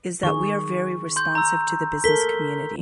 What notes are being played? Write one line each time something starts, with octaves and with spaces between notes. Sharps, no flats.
D#3 G#4 C#6
C6 G6
A#5 E6
A4 A#4 B6 G7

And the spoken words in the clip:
is that we are very responsive to the business community.